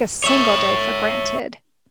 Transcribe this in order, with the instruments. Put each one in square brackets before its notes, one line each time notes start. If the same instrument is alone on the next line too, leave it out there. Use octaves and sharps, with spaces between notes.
[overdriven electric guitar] C#5 E5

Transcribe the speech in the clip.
a single day for granted.